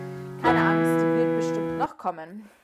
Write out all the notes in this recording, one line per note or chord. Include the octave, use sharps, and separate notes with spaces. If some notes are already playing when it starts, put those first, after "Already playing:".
Already playing: C#3 F#3 C#4
E3 B3 E4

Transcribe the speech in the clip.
keine Angst, wird bestimmt noch kommen.